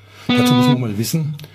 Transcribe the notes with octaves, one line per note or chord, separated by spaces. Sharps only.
B3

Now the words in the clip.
Dazu muss man mal wissen,